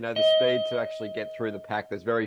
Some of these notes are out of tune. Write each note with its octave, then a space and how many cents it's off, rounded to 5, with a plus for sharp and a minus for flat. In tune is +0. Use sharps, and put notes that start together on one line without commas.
D#5 +25